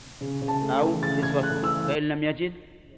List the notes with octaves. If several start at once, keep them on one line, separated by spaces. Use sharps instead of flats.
C#3
C#3
A5
A3
E3
C#3 A6
C#3 G#6
A3 F#6
E3 E6